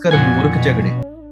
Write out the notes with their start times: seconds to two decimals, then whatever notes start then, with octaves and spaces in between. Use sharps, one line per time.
0.11 F2 A#2 F#5 G#5
0.53 B2